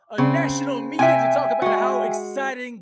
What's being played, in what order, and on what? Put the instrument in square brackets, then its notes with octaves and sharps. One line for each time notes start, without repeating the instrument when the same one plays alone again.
[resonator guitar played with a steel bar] C#3 C4
[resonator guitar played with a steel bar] C3 [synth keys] E5 G5 G#5
[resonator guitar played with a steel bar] G#3 F#4